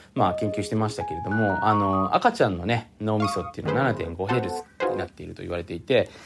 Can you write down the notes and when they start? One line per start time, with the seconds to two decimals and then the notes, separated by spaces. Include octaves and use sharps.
0.19 D#5
0.52 G#4
1.01 G#5
1.31 F#6
1.50 A#5
1.71 C#6
1.93 D#6
3.20 F5 C#6 D#6
3.65 D#3 A3 G#4 B4 C5
4.29 B3 F#4 A4 C5 F#5 A5
4.80 D#4 F4 F#4 G#4 B4 C5